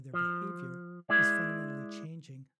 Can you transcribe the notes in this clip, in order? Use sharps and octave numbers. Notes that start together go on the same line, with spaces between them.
F3
G#3 E4 D5